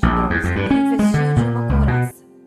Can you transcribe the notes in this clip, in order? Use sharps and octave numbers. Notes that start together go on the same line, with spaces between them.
A#1
E2
F2
G2
C#4
G#3
D3
A#2
C#2
B2